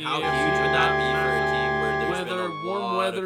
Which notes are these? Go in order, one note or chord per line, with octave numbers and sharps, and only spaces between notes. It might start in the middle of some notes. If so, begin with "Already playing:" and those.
D2 G4 G#5 C6
C#6